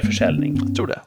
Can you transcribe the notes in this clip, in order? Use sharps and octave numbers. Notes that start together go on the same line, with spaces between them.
G2 G#3 A#3
A#3 C4
D3
C4 D4
G2 B3 C#4